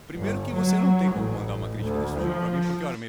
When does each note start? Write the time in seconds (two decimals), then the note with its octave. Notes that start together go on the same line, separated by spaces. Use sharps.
0.15 G1
0.53 F#3
1.14 A1
1.81 D2
2.19 F3